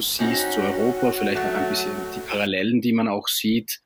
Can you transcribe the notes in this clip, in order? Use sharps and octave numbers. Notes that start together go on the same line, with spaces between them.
C4 C#4 D#4 F#4
F#3 A3